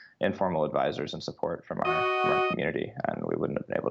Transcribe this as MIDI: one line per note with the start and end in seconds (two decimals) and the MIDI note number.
1.85 2.46 66
1.85 2.53 75